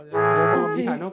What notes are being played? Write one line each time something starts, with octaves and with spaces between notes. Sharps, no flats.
A2 E3 G#4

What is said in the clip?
yo como mi hija, ¿no?